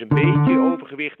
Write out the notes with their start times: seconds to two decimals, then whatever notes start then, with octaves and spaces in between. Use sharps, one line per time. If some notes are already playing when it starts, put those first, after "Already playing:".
0.11 D3
0.23 D3
0.35 D3
0.47 C4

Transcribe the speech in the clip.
een beetje overgewicht